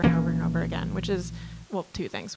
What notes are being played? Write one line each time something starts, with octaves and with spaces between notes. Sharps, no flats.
A#1 E3 A#3 C#4